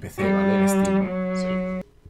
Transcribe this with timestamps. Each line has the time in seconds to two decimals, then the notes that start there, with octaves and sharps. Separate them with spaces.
0.18 G3
1.05 F#3